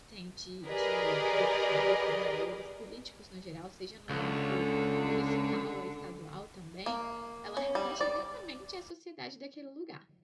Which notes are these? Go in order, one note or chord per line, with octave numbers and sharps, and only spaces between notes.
G4 G#4 A#4 B4 D5 D#5
C#2 D3
A#3
C#4
G3
D5